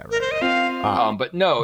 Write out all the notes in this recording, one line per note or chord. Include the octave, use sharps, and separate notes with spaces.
A#4
C5
D#5
C4 F4 F5